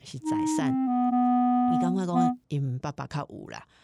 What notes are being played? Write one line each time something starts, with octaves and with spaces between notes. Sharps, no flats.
D#4
C4
B3
B3
B3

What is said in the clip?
是宰善。你刚刚讲因爸爸较有啦，